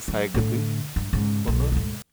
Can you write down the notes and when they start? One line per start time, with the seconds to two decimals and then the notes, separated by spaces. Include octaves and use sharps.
0.08 F#3
0.34 A2 D3
0.96 G2
1.13 G#2 C#3
1.47 B1
1.72 D2 G#2